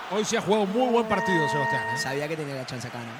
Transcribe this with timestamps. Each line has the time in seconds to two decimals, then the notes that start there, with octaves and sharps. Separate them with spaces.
0.67 A3
1.10 A#5